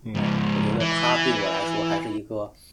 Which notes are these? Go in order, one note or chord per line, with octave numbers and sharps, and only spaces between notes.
C#2 G#2
E3